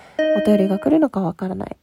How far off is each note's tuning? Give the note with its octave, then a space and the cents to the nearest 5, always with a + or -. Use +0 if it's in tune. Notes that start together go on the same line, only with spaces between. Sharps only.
D#4 +0 D#5 +0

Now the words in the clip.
お便りが来るのかわからない。